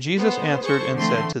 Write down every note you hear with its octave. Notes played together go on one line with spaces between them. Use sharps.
B3 A4 C5
G#4 A4 C5 C#6
D3 E3 A3 C4 C6